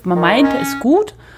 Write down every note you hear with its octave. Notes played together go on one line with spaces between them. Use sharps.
D#3
C#4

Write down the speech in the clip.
Man meinte es gut,